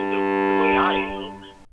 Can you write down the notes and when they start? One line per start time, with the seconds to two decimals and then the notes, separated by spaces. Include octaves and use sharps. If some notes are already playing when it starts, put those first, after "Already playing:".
Already playing: G2